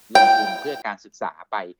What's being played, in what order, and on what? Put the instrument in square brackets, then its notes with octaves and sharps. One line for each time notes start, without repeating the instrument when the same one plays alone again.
[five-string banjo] G5